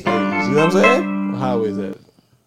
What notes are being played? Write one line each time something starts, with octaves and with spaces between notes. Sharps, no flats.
G3 D4 F4
F4 A4
A4 C5
C5 E5